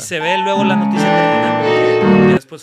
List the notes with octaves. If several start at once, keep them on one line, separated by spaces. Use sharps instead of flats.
A5 A#5
C#3 G#3
E3 D4 A4 G5 A#5
A#2
D#4 F#4 A4
G2 D#3 A#3 F#4